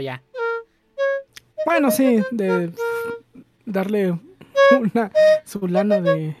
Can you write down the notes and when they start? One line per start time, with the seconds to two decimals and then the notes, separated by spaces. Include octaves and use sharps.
0.33 C5
0.38 A#4
0.97 C#5
1.57 D#5
1.72 C#5
1.87 D#5
2.03 C#5
2.17 C5
2.46 A#4
2.76 A#4
4.55 C#5
5.14 D#5
5.75 D#5
5.89 D#5
6.04 C#5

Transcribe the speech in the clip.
ya. Bueno, sí, de darle una su lana de